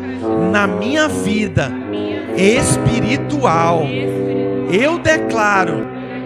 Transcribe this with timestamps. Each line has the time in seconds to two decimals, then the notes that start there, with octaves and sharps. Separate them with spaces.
0.21 A2
0.61 G#2
1.02 F#2
1.84 G#2
2.25 A2
2.65 G#2
3.47 G#2
3.88 G2
5.11 A2
5.51 A2